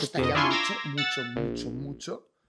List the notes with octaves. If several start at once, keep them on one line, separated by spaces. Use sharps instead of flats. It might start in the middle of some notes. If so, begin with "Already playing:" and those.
F2 D#5
D4 E4 F4 G#5 C6 C#6
A#5 C6 D6 E6 G#6 A#6
F#5 E6 A6
A#1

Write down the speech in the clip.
costaría mucho, mucho, mucho, mucho